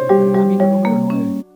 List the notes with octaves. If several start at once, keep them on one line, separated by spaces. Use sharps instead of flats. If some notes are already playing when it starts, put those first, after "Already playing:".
Already playing: C5 C#5
G3 G4
G3 G4
G3 C#5
A#3
C#4